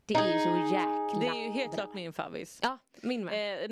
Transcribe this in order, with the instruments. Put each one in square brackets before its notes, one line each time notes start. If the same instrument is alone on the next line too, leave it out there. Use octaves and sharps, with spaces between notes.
[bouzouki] D#4 G#4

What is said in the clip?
Det är ju så jäkla Mm. Det är ju helt bra. klart min favvis. Ja, min med.